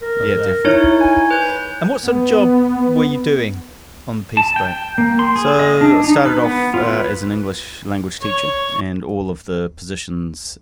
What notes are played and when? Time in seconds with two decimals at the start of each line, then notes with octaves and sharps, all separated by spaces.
0.02 A#4
0.65 D#4 E4 C#5
1.01 G#5
1.31 B4 G6
2.05 B3
4.37 A5
4.56 G5
4.98 A#3
5.19 C6
5.36 G#4
5.59 D#5
5.81 D4
6.04 D#4
6.26 B4
6.44 B3
6.74 F4
6.87 B4
8.23 C#5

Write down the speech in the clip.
Yeah, that. definitely. And what sort of job were you doing on the Peace Boat? So I started off uh, as an English language teacher, and all of the positions